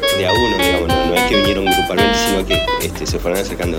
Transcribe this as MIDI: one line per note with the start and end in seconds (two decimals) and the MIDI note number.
0.03 0.19 73
0.29 0.58 82
0.59 0.77 61
0.89 1.09 60
1.16 1.27 59
1.33 1.54 73
1.67 1.85 79
1.97 2.37 58
2.50 2.64 76
2.67 2.77 71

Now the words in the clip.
de a uno, digamos, no, es que vinieron grupalmente, sino que este, se fueron acercando